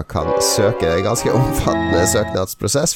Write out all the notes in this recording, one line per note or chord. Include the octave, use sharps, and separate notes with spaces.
C#4 F#4 G4 B4 C5 D5
F5 D6
C#3 C#4 D#4 G4
F2 A2 E4 E5 G#5 A#6